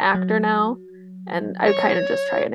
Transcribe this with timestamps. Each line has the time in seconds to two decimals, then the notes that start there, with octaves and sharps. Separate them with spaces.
0.15 F#3
1.67 C#5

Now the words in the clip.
actor now, and I kind of just try and